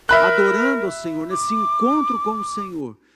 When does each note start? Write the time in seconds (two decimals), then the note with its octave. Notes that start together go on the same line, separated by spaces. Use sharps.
0.09 A#4 E5 B5 F#6
1.31 D6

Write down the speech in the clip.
adorando ao Senhor, nesse encontro com o Senhor,